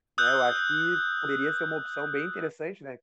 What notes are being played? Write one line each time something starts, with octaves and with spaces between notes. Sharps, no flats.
D#6 E6 F#6 G6